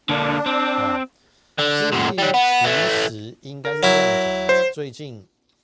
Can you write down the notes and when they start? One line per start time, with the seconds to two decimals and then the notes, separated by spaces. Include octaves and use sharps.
0.09 D3 A#3 D4
0.46 C4
1.58 D3
1.92 F#2 A#2
2.18 F#3 G3
2.34 B3
2.64 E3 A3
3.65 A#4
3.83 F#3 E4
4.49 C5